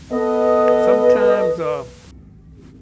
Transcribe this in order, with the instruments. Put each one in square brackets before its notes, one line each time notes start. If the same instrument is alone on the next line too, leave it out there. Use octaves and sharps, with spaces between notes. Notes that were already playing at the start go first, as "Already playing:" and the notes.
[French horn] B3 [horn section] A4 D#5 [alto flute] B4